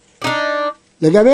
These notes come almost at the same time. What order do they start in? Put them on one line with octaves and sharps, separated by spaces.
D5 D#4 D4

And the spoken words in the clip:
לגבי